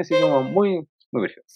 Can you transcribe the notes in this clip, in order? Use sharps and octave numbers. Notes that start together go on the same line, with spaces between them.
C5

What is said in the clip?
Así como muy, muy.